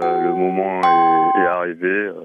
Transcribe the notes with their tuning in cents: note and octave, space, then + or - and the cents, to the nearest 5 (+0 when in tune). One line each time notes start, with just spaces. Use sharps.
F#4 +0 F#5 +35
G5 -15 C6 +0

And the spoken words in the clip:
le moment est, est arrivé.